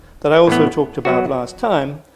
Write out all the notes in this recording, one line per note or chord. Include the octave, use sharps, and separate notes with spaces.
A2 E3 B3
F#3 B3 F#4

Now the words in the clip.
that I also talked about last time,